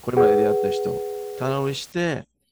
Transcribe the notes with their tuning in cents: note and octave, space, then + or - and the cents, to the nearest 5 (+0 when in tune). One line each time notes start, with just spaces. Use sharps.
G#4 -5 B4 +0 F#5 +15